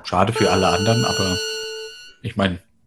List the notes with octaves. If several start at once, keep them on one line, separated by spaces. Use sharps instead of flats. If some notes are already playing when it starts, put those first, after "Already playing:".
A4 F6 F#6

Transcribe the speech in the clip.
Schade für alle anderen, aber ich meine,